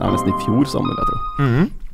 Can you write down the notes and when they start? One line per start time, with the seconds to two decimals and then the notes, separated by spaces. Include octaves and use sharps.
0.08 A#2 G3 C4 D#4 G4 C6
0.85 D#6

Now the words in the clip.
Nei, nesten i fjor vil jeg tro. Mhm.